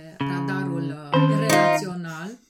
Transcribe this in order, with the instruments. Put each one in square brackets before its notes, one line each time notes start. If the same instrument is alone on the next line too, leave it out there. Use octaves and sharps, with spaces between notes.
[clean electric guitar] C#3
[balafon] D#3 C4 C#4 [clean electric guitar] C5
[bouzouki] D#4 F4